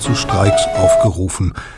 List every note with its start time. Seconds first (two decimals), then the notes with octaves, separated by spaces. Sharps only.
0.04 E2 C#3 C#5
0.29 G5
0.45 E5
0.53 F#5
0.75 E5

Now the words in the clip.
zu Streiks aufgerufen,